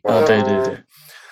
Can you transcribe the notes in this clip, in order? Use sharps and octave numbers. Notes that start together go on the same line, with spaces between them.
G#2
F#2
D#3
A2
C3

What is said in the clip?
啊、呃，对对对。